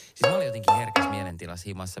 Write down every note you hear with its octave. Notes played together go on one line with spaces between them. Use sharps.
C#5
A5
C#4